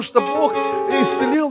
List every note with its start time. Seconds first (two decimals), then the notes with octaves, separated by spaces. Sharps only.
0.17 C#4 G#4
0.35 A4
0.53 C#4 G#4
0.72 G4
0.90 C#4 F#4
1.09 G#4
1.19 A#4